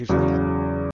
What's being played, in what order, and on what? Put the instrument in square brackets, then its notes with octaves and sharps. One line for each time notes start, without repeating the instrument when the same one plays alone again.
[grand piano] E2 C#3 F#3